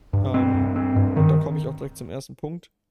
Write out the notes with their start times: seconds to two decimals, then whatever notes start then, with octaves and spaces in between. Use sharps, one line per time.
0.13 G2
0.34 C4
0.55 G2
0.76 C4
0.96 G2
1.16 D#3